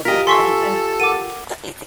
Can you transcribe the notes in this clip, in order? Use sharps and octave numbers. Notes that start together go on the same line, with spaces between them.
F4 G4 A#4 D#5 B6
A4 G#5 C6 C#6 E6 B6 C7
A#4 F#5 D6 D#7